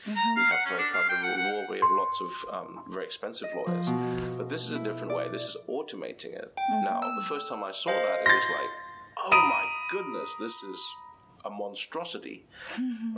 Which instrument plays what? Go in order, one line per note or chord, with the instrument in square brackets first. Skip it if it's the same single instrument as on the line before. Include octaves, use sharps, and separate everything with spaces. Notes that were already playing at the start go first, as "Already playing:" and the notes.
[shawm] A#5
F5
F#5
C#4
D4
F5
G5
F#5
F#5
[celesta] C6
[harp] D#5
F3
B2
E4
D5
[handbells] G5
E6
C5 D#5 F5
[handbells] C6 [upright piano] A6 A#6
[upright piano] A#5 B5 D#6 D7 D#7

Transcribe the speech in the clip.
Mm-hmm. We have very proud of the rule of law. We have lots of um, very expensive lawyers. But this is a different way. This is automating it. Mm-hmm. Now, the first time I saw that, it was like, oh my goodness, this is a monstrosity, mm-hmm.